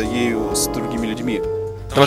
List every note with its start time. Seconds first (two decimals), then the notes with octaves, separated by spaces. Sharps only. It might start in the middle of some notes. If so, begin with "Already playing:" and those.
Already playing: C#3 E3 G#3 D4 F#4
0.31 G#4
1.24 A4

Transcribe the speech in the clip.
ею с другими людьми. Там